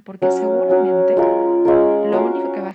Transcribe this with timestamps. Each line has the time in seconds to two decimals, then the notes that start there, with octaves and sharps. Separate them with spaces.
0.22 F#3 C#4 F#4 A#4
0.69 F#3 C#4 F#4 A#4
1.17 G#3 C#4 F4 A#4
1.65 G#3 C#4 F4 A#4
2.12 C#4 F#4 A#4 F5